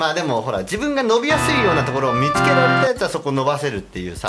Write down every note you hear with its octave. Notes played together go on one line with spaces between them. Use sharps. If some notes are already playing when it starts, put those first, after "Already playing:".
D#2 B2 E4 A5 D#6
D5
C3 F3 G3 F5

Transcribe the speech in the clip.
まあでもほら自分が伸びやすいようなところを見つけられたやつはそこ伸ばせるっていうさ。